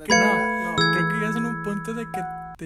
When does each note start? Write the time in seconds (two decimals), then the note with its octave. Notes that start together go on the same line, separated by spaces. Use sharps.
0.10 A3 B4 F5 B5 G#6 C#7
0.78 E3 G#4 E6 G#6
2.14 F#5